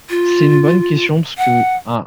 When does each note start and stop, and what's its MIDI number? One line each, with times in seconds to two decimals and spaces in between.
0.10 1.06 65
1.38 1.77 78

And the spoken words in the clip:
C'est une bonne question parce que un,